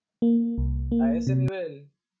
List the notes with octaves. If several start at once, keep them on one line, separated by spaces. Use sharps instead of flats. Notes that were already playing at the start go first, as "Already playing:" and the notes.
A#3
C2
A#3
C3